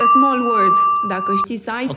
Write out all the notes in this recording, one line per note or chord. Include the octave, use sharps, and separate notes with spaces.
D6